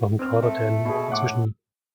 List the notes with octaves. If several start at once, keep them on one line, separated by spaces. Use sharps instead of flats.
C4 F6
A3
B2 G#4
A2 F#5 D6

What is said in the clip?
noch einen Vater, der in- inzwischen